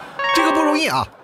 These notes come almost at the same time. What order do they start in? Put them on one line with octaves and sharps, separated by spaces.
C#5 A#5 C#6 C5 G4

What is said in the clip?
这个不容易啊。